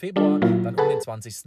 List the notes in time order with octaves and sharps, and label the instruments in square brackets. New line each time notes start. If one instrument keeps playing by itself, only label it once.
[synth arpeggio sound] G3 D4 F4 A4
A#2 F#3 A#3 E4 F4
G#4 A4 B4 F#5 A5